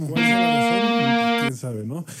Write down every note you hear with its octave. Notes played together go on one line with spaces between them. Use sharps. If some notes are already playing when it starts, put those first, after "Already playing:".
A#3